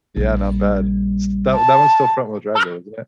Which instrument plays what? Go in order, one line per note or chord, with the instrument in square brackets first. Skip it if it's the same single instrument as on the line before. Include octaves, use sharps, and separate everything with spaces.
[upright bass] A#1 G3
[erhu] A5